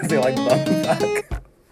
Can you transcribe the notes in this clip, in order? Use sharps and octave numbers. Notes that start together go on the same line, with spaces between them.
A3
C4
C#4
D#4
D#4
E4
G#4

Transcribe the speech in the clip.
Say like bumfuck.